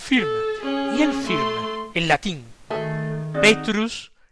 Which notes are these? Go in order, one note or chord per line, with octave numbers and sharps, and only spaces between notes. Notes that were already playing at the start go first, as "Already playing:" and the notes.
A4
C#4 G#4
A3 C6
D#3 A3 F#4 G#4 A4 E5
C4 D#4 F#4 G#4 D5